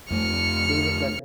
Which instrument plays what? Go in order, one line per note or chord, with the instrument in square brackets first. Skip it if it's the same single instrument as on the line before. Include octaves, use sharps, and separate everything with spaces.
[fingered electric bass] F2 A3 [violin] F6 C#7